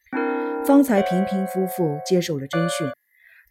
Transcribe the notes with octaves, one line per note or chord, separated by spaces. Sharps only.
C4 D4 E4 A#4
C5 C#5 E5 F#5
C#5 D5 F5 D6 F#6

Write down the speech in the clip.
方才平平夫妇接受了侦讯。